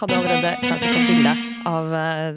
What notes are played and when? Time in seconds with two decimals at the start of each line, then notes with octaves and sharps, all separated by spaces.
0.09 B3
0.27 B3
0.63 B3
0.82 A#3
0.92 B3
1.02 A#3